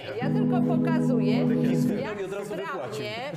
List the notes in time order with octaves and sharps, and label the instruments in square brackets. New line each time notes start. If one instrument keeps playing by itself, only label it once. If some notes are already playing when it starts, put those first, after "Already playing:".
[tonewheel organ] D#3 G#3 B3